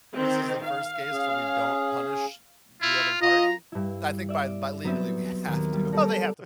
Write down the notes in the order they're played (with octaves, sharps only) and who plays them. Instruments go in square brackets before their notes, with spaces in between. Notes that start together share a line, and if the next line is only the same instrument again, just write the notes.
[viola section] D#3 C4
F5
[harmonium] C#4 G#4
[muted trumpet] E4 [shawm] F4
[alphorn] F4 [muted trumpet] D#5 [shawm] A#5
[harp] G2 E4
D5 E5
F#3 B3 C4 C#5 E5
D#2
G3
G3 A4 D5 A#6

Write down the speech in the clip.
this is the first case where we don't punish the other party? I think by by legally we have to. Oh, they have to.